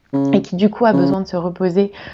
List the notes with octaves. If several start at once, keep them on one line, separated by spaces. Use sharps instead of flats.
C#3
C#3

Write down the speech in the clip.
et qui, du coup, a besoin de se reposer